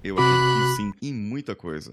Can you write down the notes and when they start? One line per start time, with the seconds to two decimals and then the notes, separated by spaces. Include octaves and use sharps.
0.18 C3 F#4 B5 D6 F#6